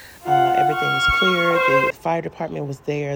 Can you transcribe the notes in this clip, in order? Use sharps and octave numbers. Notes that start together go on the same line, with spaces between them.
F4 F#5
C#6 F6
C5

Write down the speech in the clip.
uh, everything is clear. The fire department was there.